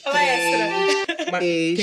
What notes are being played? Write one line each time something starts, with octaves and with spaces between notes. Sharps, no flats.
A5
G4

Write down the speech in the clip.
Fala três. Extra.